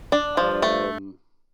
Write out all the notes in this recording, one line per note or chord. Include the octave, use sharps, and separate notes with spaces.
D4
F3
A3